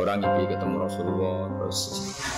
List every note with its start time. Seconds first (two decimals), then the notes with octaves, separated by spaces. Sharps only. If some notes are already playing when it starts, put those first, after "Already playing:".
Already playing: D5
0.23 G2 C5 F5
0.65 G2
1.07 G2
1.49 C4
1.92 G3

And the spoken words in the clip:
orang ngimpi ketemu Rasulullah terus